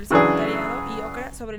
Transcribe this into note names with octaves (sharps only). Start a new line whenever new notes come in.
C#3 E3 F#3 D4 G#4